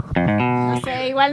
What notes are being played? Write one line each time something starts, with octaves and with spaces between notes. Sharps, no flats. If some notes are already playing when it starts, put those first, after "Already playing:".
F2
G#2
B2